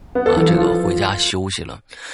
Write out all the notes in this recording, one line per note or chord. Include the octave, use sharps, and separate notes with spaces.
B3
A4
E3
F3
F4